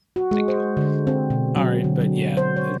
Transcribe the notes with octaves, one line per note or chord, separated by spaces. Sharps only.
F#4
G#3
C5
D3
C4
B2
F#3
D3
F#3
C5
C#5